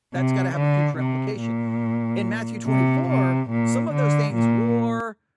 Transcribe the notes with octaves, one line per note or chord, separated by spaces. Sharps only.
C3
D3
C3
A#2
C3
C3
A#2
D3
A#2